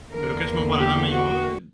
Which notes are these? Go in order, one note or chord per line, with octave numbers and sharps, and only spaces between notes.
E2 D3 A#3 A#4
G4
F#4